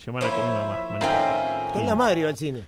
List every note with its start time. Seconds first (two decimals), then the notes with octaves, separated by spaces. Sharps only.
0.21 F3 A#3 E4 C5 C#5 E5
1.01 A2 D#3 C4 C#4 F4 F5 G5 A#5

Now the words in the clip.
semana con mi mamá, manifestó. Con la madre iba al cine.